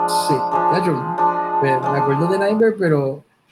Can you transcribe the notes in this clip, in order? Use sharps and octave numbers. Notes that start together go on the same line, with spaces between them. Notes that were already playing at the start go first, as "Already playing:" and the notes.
Already playing: F3 G#3 D4
F3 G#3 D4
F3 G#3 D4
F3 G#3 D4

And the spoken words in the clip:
Sí, ya yo me acuerdo de Nightbird, pero.